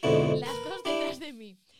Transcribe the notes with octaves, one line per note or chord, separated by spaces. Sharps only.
F2 G#2 B2 D3 E4
A#4 B4
D4 E4 G4